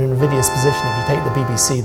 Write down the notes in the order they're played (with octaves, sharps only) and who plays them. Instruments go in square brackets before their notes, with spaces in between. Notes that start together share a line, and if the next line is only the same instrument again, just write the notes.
[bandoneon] G#3 C4 F4 [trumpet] A5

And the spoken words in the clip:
invidious position. If you take the BBC,